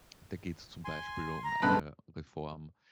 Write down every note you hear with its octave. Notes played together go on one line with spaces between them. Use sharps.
G#5 C6
A#5
G2 G#3 A3 B3 A5 B5 F#6